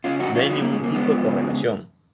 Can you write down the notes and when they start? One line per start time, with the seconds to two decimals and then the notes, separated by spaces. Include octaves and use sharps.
0.04 C#3 C#4 F4
0.20 F2 D#4 F#4
0.35 F2 C#4 F4
0.50 F3 D#4 F#4
0.61 A#3
0.65 C#3
0.72 G#3
0.80 F2 A#3
0.94 F2 G#3 B3
1.09 F3
1.25 C#3
1.41 F2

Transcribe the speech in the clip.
no hay ningún tipo de correlación,